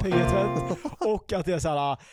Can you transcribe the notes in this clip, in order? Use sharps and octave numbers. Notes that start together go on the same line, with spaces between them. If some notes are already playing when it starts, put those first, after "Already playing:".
F2 C3 A#3 F4